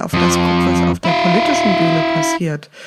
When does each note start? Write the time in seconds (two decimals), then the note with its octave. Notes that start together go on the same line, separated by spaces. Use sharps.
0.13 F2 F3
1.05 E4 F5